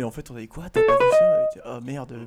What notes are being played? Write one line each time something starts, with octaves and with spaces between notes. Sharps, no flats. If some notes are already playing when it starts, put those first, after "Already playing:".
A4
C#5
B4
D#5